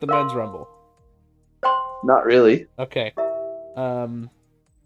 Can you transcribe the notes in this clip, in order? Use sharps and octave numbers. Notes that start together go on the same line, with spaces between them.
A#4 F5 C6
C5 G5 C6
E4 G4 A#4 E5 A#5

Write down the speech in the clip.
the men's rumble? Not really. Okay. Um